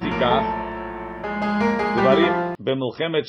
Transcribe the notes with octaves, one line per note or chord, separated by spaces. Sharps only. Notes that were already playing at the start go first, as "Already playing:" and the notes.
Already playing: A#1 A2 F#3
A#3 A#4
A3 A4
G#3 G#4
G#3 G#4
A#3 A#4
G#3 G#4
G3 G4
E4
F3 F4